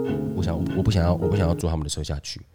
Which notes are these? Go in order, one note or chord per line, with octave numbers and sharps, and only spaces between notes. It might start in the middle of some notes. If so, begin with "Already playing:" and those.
Already playing: C3 G#4 A#4
D2
D2
E3
C#3
F#2
F#2
E3
D3 G#4 A#4
D3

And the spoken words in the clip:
我想，我我不想要，我不想要坐他们的车下去。